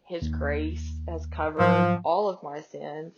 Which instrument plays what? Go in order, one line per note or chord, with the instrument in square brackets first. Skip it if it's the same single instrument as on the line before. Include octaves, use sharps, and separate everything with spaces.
[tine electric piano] D#2
[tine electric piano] G#2 F#3 [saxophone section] F3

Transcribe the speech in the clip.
His grace has covered all of my sins.